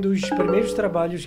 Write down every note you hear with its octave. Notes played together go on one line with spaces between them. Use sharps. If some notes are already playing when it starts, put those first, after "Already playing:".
C5
D4
G#4
B4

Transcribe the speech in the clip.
dos primeiros trabalhos